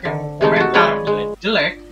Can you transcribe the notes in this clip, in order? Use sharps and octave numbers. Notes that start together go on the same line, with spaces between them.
D3
C3 G#3 A3 D#4
F#4 A4
F3 G#3 B4 C#5 D5
G#3